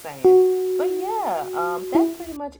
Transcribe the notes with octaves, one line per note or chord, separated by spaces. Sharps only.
F#4
E4